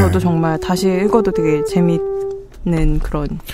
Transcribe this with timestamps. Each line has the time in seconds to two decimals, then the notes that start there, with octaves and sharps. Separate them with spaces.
0.14 F#4
0.54 F#4
0.92 G4
1.31 A4
1.70 G4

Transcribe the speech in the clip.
저도 정말 다시 읽어도 되게 재밌 는 그런